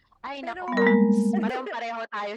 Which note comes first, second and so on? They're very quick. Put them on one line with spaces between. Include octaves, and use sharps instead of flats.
B3 G3 A#4 A#3 G#3